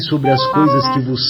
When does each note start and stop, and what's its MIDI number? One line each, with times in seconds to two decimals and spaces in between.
0.25 0.38 79
0.38 0.50 72
0.53 0.63 55
0.66 0.82 73
0.83 0.95 60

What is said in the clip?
sobre as coisas que vos